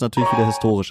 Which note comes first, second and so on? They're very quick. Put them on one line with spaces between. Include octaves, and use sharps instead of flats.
A#5 C#5 C#6 G5 G#5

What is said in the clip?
natürlich wieder historisch